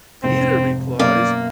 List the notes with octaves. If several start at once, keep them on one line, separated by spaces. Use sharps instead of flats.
F1 G#2 C4
F#2 B2 A#3 D5